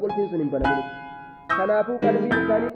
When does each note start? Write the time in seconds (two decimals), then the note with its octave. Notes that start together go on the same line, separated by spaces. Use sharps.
0.09 G#5
0.64 F5 G#5 B5 F#6
1.49 C#6 D#6 E6 G6 A#6
2.02 D#3 G3 G#3 A#3
2.31 F1 E4 G6 A6